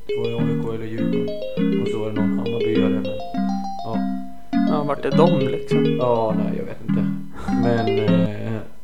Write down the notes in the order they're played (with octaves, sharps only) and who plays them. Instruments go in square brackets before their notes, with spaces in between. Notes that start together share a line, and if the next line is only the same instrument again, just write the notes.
[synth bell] G#4
A#4
D#3 A#3 C#4
F3 A#3 C#4 C5
G#4
D#5
C5
F3 G#3 C#4 A#4
G4
G#4
G3 C#4
A#4
G#4
G3 C4 A#4
C5
F5
G3 C4 F5
G5
G5
F5
G3 C4 F5
G3 A#3 C#4 F5
D#5
D#3 G3 C#4 C#5
C5
G#4
D#3 A#3 C#4 G#4
A#4
C5
C#5
F3 G#3 C#4
D#3 G3 C#4
G3 C4 G5
F5
F5
G4
G#4
F3 C4 C5